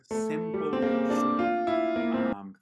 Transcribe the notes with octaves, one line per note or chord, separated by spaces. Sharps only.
A3
G3
C4
A#3
D4
F4
E4
A#3
C4